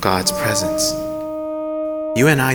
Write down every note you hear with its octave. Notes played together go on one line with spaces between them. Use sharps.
D4
D#4